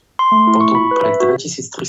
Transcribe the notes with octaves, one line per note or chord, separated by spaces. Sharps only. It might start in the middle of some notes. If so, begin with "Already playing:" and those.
C6
A3
E4
C#6
B5
B4
E5
F#4